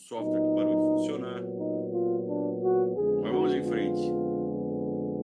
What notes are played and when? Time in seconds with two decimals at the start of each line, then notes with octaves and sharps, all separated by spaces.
0.20 A#2 F#3 B3 D#4
1.59 D#4
1.93 F4
2.28 D4
2.62 F#4
2.97 F2 D3 G#3 B3 G#4
3.32 F#4
3.66 F4